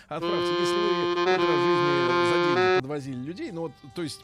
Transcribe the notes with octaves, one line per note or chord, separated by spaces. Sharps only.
F3
F3
F#3
F3
F3
F#3